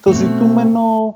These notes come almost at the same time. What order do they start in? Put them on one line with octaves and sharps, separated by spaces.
A3 C4 B2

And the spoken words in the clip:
το ζητούμενο